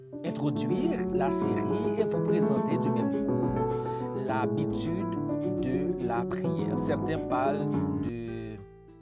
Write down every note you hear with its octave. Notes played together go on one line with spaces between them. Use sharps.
D4
A3
D3
A3
F#3
F#3
F#3
F#3
E4
G#2
E4
G#3
G#3
G#3
E3
G#3
A3
A3
B2
A3
C#4
G#3
B2
B2
A4
A4
A4
B3
G#3
A2
G#3
A2
B3
E4
E4
D3
D4
F#3
F#3
F#3
F#3
F#3
F#3
F#3
E3
G#2
B3
G#2
F#4
D4
D4
G#3
D3
F#2